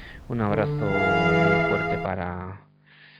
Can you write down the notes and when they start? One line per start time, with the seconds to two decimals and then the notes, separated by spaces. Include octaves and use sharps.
0.49 D3
0.85 E3 G#4 F5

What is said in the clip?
un abrazo muy fuerte para,